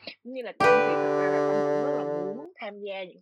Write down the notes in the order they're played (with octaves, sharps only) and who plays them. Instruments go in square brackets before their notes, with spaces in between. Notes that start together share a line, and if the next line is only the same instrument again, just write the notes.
[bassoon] D3 [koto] G4 B4